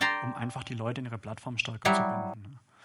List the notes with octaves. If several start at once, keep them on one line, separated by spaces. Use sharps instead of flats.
D5 G5 A5 A#5 C6
F#3 G3 E4